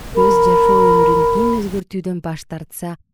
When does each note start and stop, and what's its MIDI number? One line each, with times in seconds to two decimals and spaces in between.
0.15 1.54 70
0.15 1.54 83